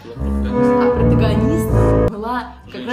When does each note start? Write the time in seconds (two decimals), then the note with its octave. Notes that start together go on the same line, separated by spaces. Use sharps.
0.16 C#2
0.51 C#3 B3
0.94 A#1 D#2
1.33 A3
1.69 A1 C#3